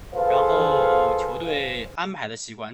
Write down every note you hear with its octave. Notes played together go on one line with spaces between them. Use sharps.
F4 G#4 A4 B4 C5 F5